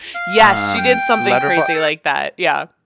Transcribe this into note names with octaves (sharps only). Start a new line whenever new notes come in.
F5
G5
A4